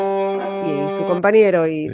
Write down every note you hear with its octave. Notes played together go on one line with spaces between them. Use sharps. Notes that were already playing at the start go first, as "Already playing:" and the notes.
Already playing: G3
G3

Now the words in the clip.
y su compañero y Sí.